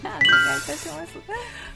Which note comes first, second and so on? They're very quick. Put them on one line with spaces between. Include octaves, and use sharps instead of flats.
B6 F#7 G6 F6